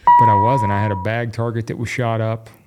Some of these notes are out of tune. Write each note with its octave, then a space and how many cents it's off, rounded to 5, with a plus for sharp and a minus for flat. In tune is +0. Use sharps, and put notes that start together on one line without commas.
B5 -40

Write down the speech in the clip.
But I wasn't. I had a bag target that was shot up.